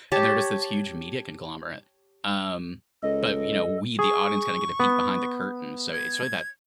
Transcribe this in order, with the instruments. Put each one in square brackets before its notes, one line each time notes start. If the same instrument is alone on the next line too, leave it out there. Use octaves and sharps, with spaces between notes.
[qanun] G4 C#5 A5
[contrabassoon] C#2 [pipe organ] A4 [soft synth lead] D#5
[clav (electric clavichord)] G#4 [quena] C#6
[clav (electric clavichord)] B3
[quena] G#6